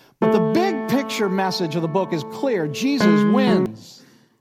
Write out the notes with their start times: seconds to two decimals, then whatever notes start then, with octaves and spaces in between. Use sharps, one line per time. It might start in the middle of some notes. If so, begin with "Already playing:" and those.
0.22 A3
3.00 G#3
3.47 F#3